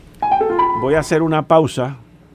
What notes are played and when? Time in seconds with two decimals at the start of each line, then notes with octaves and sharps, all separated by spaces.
0.22 G#5
0.31 G5
0.41 A4
0.50 F4
0.59 B5